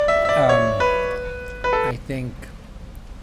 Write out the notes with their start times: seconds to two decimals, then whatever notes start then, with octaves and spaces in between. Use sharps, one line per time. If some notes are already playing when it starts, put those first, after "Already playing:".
Already playing: D5
0.08 E5
0.25 E5
0.29 D5
0.49 C#5
0.80 B4
1.64 B4
1.73 A4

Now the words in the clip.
um, I think